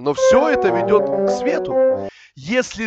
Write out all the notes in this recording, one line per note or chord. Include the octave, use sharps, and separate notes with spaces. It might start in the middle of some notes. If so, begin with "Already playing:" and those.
C5
B3
F#4
A#2
G3
C#3
G3
B3
F#3
C4
G2